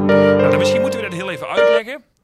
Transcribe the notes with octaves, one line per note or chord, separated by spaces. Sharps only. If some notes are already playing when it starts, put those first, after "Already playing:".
Already playing: G2 D3 G3
A#4 D5
C5
A#4 D5